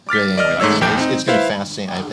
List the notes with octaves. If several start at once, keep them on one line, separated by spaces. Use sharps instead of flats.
D6 F6 A6 B6
D5 D#5 F6
G#2 A3 C#5 E6
A#1 E2 G5 D6 G6 D7
C4 D#4
E4 B4 C5 E5 F5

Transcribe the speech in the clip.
But anyway, like I say, it's, it's going to be fascinating.